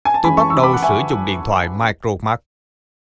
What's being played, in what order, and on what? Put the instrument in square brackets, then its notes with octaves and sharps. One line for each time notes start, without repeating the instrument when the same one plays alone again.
[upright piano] G#5
A5
F#2 E3 G#3 C#4 G#5 B5
A5 C#6
C#6 E6
B5 D6
F#5
E5 G#5